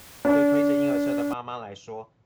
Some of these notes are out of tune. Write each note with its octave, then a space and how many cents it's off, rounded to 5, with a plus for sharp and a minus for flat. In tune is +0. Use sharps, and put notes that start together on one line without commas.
D4 -35